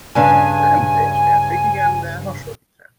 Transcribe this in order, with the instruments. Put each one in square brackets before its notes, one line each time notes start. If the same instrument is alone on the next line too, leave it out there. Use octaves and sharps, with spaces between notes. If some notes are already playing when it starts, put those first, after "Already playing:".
[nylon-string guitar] G2 C#3 D4 [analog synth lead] G#5